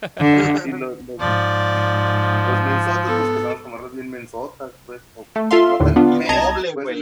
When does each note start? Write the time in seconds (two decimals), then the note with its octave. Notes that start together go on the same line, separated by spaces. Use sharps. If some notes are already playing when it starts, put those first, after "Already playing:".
0.20 D3
1.20 G#2 F3 D5
3.03 B3 A4
5.36 A3
5.51 F4 A4 E5 F5 C6
5.80 D#2 A2 D3
5.96 B3 D4 F4
6.29 C2 D#5 A5 A#5 G#6